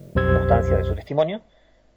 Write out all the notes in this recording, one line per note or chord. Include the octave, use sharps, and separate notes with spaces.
B1 F2 G4 C5 E6 G#6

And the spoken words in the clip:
constancia de su testimonio